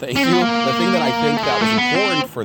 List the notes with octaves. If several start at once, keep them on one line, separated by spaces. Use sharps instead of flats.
C#4
C4
B3
A#3
A3
G#3
A3
B3
C4